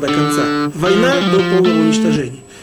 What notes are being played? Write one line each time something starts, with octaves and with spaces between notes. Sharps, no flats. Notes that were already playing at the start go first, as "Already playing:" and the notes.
D3
F3
F3
G3
F3
F3
A3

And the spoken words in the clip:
до конца. Война до полного уничтожения.